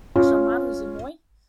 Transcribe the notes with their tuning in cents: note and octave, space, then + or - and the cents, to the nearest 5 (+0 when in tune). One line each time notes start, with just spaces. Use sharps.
C#4 +0 F4 +0